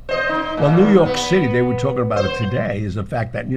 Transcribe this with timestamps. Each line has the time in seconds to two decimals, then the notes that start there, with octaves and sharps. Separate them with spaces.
0.09 C5 D#5
0.29 D#4
0.57 A2
0.76 D#2
1.05 B3
2.16 C5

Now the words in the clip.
Well, New York City, they were talking about it today, is the fact that, you